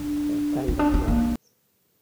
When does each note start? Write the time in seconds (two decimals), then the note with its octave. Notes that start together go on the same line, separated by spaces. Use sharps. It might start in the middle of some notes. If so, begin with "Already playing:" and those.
Already playing: D4
0.68 C4
0.79 D4
0.94 C4
1.08 A#3